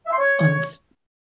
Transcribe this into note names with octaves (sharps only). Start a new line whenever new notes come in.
E5
C6
C#5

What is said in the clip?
Und